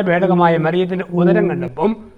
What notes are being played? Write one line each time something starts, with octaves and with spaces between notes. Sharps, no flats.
F3
F3